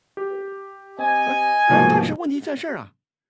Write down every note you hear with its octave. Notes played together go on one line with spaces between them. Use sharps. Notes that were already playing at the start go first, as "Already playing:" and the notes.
G4
C4 D#5 G#5
C2 G#2 B2 F3 A#3